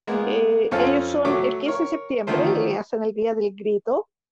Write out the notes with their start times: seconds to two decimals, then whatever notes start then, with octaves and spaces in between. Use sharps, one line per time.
0.07 G#3 A#3 B3
0.71 F2 C4 C#4 F4 A4 F5
1.25 F#3 A3 C#5 D6
1.66 A#4 C#5
2.27 D3 D#3 F3 A3 C5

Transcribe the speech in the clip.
eh, ellos son el 15 de septiembre, eh, hacen el Día del Grito,